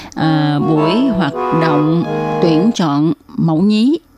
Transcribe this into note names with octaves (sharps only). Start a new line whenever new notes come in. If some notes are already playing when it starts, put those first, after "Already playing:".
C#4
A#3 F#4
G#3 D#4 E4 A4 C#5 A5
E3
B3 F4 F#4 G#4 B4
D#3 G#3 A#3 G#5